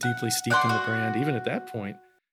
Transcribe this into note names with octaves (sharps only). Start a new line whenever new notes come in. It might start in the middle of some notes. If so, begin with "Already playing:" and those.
F#5
D5 F#5 G5 C6
F#4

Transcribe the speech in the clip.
deeply steeped in the brand, even at that point,